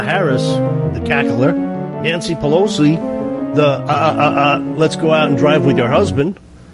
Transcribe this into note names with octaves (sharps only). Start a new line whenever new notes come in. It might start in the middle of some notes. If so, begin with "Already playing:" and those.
Already playing: G#3
D#3
C4
C3
D#3
E2
A#3
C#4
C#4
F#3
D3
A3
A3
A3
G3
G3
A3
C4
C#3
D#4
C3
C3
A2
C#4
E3
C#3
D3
F#3
A#3
C#4
F3
A3
B3
F#2